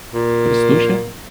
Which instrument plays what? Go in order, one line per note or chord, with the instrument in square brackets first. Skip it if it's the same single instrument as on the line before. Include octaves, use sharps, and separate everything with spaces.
[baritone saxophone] A#2